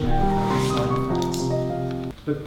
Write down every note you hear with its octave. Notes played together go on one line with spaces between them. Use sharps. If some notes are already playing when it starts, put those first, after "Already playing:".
Already playing: D#3
G5
G3
A#5
C3 C6
D#6
C3
C#6
F3 A#5
A#5
C3
D#5
C3 F5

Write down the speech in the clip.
may occur as side effects, but